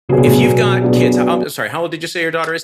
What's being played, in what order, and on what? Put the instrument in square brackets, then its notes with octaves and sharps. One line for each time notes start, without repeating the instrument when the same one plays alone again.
[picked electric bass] C#3 [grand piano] F#3 B3 D4 G#4
[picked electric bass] B2
A2
B2
[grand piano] F#3 B3 D4 G#4